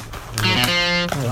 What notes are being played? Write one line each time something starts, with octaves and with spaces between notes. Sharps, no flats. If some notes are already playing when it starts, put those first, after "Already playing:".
F#3
B2
F3